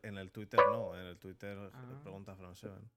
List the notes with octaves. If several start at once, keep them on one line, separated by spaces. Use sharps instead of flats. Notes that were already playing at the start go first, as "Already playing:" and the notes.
B4 C#5 D5